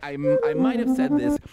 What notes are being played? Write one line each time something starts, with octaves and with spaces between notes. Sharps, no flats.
C5
A#4
C4
A#3
C4
C4
D4
D4